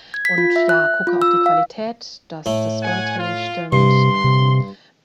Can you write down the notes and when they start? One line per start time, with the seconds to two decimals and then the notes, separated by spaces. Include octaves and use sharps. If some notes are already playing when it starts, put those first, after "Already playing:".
0.14 G#6
0.25 B6
0.38 F4
0.56 E5
0.69 F#6
1.07 F4
1.22 E6
1.46 F5
2.46 A2 A3
2.83 F#5 G#5
3.19 F4
3.72 G2 C3 C6
4.24 C3